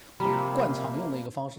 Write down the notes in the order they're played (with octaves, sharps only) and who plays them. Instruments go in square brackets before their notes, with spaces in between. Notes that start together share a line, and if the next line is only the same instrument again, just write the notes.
[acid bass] C3 [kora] F3 G3 [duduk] A#3 [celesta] A#5 B5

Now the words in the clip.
惯常用的一个方式。